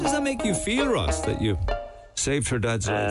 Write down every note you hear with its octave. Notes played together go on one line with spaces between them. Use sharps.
E3 C#5 G#5
D#4
G#4 A#4 D5
D#3 E3
C#4
D5 F5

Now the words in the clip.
does that make you feel, Ross, that you saved her dad's life?